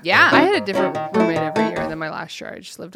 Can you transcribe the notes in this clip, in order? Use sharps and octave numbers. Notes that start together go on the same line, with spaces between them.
G#2
D#3 F#3 C#4 E4
G#2
D#3 F#3 C#4 E4
D#3
A3
E4
D#3
A3 E4
D#2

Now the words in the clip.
Yeah. I had a different roommate every year, and then my last year I just lived